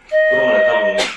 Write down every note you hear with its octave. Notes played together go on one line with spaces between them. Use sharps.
D#5